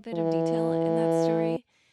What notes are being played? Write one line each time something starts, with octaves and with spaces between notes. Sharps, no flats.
E3